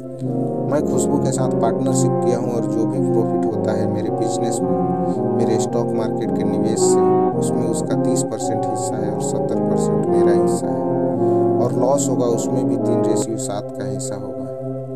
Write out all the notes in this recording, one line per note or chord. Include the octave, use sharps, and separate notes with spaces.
C3 D#3 F#3 A#3
F#2 F3 G#3
C#2 C3 F#3
C3 F#3 C4 F4
D#2 C#3 G#3 C4 D#4
C3 F#3 C4 F4
G#2 D#3 F#3
A#2 F3 A#3 C#4 F#4
F#2 F3 C4 F#4
A#2 G#3 D#4 F#4
F2 C3 F3 A#3
F#2 D#3 G#3
G#2 F#3 C4 D#4 F#4
F2 C3 D#3 A#3
C#3 F3 C4
A#2 F#3 C#4 F#4
D#2 C#3 F#3
D#2 D#3 G#3
F#2 F3 A#3 F4
C#2 C3 F3
A#2 F#3 C#4 F4
C2 C3 F3 G#3 C#4
C#2 C#3 F#3 C#4
A#2 G#3 D#4